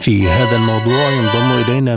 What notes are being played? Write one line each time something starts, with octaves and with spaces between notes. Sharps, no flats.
F#4 C#5 B5 F#6 B6
C5 B5 C#6 F#6 A6 A#6
D5 A5 B5 D6 F#6 G6